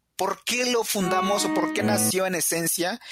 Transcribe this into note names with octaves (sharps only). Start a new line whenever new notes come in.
G#3 F#4
D#4
A2 B3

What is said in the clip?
¿por qué lo fundamos o por qué nació en esencia?